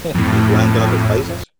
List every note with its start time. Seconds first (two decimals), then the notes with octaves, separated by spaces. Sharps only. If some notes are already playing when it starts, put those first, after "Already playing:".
0.14 F2 A2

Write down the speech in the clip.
y seguramente en otros países.